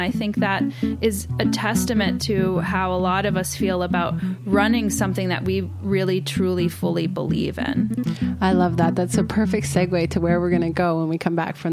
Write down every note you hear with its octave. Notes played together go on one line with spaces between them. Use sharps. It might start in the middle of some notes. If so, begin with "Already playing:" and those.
Already playing: E2
B3
E3 A3
B2 F#3 B3
A3 C#4
E2 A3 C#4
B2
A3 C#4
E2 F#3 B3
A3
F#3 B3
C#3
E3 A3
E3
E2 F#3
F#3
C#3
E3 A3
E2 A3 C#4
F#3 B3
B2 E3
F#3
E2 A3 C#4
B2
F#2
C#3
F#2 F#3 B3
E3 A3
C#3 F#3
F#3
E2 E3 A3
B3
C#4
B2 F#3 B3
A3
B3
E3 A3
E2 F#3 B3
A3 C#4
B2
F#3 B3
E2 E3 A3
F#3
C#3
E3
E2
E3 A3
C#3 F#3 B3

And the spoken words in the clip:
I think that is a testament to how a lot of us feel about running something that we really truly fully believe in. I love that. That's a perfect segue to where we're going to go when we come back from